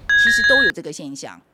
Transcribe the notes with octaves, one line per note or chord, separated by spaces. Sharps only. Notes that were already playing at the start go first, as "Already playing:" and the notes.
G#6
A#6
G#6